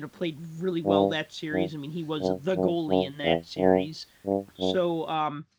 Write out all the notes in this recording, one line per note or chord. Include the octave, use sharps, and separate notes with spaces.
G2
F#2
F#2
F#2
F#2
E2
F#2
G2
F#2